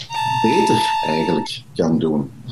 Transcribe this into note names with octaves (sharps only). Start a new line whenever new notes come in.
A5 A#5